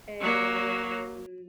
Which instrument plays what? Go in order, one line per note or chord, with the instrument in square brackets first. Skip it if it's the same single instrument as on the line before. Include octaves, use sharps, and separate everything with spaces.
[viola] F#3 A#3